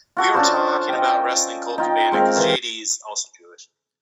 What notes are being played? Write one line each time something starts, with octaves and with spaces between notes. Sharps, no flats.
F4 F#4 A4
C#4 D4 F4 C5
D#5 G5
D#4 F4 G5
G#3 C4 A#4 F5
D#3 E3